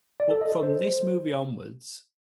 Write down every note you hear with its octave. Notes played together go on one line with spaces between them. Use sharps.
D5
A4
D#5
A4
C5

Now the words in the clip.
But from this movie onwards,